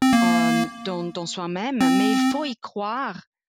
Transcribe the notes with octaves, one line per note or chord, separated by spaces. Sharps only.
C4
A#3
C4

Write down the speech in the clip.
euh, dans, dans soi-même, mais il faut y croire